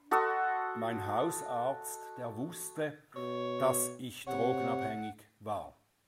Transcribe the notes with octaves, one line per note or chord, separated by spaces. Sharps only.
F#4 A4 D#5 C6
B2 C#5
C3 C#5 F#5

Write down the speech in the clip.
mein Hausarzt, der wusste, dass ich drogenabhängig war,